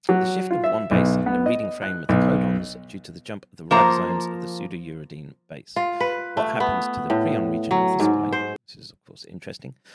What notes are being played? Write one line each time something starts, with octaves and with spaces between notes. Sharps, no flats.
F#3
F4
E5
B1
B3
D#5
F#6
B1
F3 A#3 C5 A#5
F4
B4
A3
B3
A2
F#3
G#2
C5